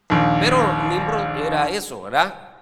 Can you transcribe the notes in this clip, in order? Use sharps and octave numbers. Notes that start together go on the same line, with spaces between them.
A#1 D#2